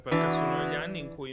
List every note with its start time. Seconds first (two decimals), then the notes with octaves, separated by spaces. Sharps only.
0.11 E3 B3 D4 E4 F#4